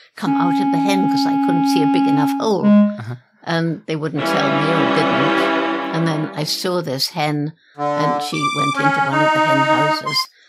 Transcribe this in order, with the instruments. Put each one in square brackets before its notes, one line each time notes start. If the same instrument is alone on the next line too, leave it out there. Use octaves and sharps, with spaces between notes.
[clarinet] C#4
G#3
[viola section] E3 G3 C#4 E4 F4
[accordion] D3
D6
C#4
D#4
C6